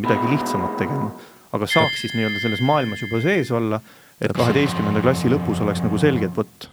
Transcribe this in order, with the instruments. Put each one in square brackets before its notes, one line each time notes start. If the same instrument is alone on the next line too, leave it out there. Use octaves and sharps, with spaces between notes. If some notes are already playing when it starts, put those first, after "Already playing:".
[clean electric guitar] B2 F#3 G#3 A#3 B3 E4
[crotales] G#6 A6 C7 G7
[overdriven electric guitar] F#2 F3